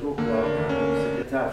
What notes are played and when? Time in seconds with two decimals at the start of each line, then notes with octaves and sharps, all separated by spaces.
0.18 D3 A#3
0.37 A#3
0.43 D4
0.57 D2
0.69 C#4
0.76 A#3
0.96 D4